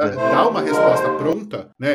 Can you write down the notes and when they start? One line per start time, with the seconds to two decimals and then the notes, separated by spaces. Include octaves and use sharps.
0.16 C3 E3 A3 C5
0.41 D#2
0.66 D3 F3 G#3 A#4
0.91 D#2 C5
1.16 F3 G#3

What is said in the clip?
dar uma resposta pronta, né?